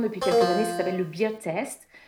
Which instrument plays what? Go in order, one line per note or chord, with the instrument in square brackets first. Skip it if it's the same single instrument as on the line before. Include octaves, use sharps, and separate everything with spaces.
[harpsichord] C4
A#3
F3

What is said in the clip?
depuis quelques années, ça s'appelle le beer test.